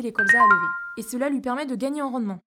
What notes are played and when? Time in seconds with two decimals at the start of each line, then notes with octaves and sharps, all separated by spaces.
0.19 G6
0.29 A#6
0.40 C6
0.51 F6